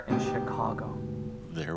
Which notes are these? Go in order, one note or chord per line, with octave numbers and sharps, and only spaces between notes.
D2 G#2 B2 B3 G4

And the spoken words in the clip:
in Chicago. There